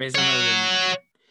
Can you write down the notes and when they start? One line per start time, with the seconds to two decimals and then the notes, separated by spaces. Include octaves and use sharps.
0.15 C#5 F#5